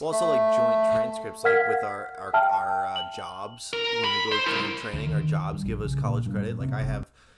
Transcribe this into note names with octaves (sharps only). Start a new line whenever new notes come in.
A3
A#4 F5 F#5 F6 G#6 B6
F#5
E5 G5 A5 F6
F#7
A#4
B5
C5
E4 A#4
D2
D#3
G2
A#1
C#3
A#2
G2
A#2
C3
G1